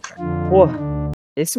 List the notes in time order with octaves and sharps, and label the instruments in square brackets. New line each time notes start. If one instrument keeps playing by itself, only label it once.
[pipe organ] F2 D3 F4
D#4
D2 D3 D4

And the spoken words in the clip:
cara? Porra, esse